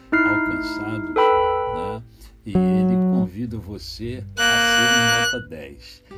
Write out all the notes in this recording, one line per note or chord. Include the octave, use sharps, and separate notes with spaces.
D#4 E4 F6 C7
A4 B4 G5 B5 E6
F#3
A#3 F#6